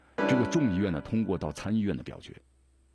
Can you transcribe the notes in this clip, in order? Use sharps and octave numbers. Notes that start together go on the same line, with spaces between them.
G3 C#4 D4 E4 B4 D5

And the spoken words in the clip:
这个众议院呢通过到参议院的表决，